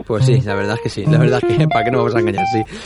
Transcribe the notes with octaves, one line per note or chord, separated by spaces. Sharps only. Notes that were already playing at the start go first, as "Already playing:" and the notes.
C3
A#4
D#3
G#4
F4
D#3
F5
G#4
F4
G5